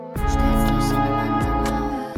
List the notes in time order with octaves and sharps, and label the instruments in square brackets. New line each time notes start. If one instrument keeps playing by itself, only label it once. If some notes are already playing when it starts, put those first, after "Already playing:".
[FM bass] D1 [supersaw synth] A2 C#3 [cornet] G#4